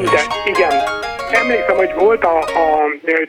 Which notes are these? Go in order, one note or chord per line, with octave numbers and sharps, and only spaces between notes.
A#3 A#5 C#6
D#4 G#4 A#5 C#6
A#3 G#5 C6
F5 G#5
D#4 G#4
C#6 F6
A#3 F5 G#5
C#5 F5
C#4 F#4
C5 D#5
A#3
C#4 F#4
C#4
F#4
D#5
C#4 A#4 C#5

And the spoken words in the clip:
Minden, igen. Emlékszem, hogy volt a, a,